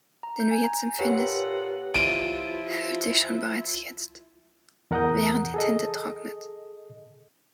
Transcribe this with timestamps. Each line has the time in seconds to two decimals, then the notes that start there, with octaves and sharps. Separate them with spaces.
0.23 A#5
0.40 G6
0.51 G#5
0.64 A#5
0.99 A#2 G4 A4 B4 C#5 F#5
1.94 F3 E4 F4 D7 D#7
4.91 E2 A#4 F#5 A#5 D#6 G6
5.54 G#4 A4 D#5